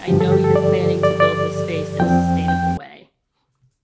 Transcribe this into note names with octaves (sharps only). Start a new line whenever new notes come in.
G2 D3 F3 G4
A4
G4
A4
D5
D5
D5
F2 F3 C4 G5
G5